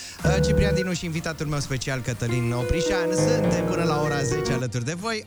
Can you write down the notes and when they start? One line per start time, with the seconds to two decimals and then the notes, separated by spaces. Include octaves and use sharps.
0.24 D2 D#3 F#3 B4
2.29 F4
2.61 B4
2.85 D#4
3.17 G#1
3.43 A#1
3.67 E6
3.85 F6
4.04 A#6
4.31 F#4
4.45 A#3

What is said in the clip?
Uh, Ciprian Dinu și invitatul meu special Cătălin Oprișan. Suntem până la ora 10 alături de voi.